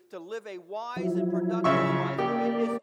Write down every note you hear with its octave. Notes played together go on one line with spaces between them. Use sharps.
F3 F#3 E4
C#3 E5 C#6
A#3 G4 D5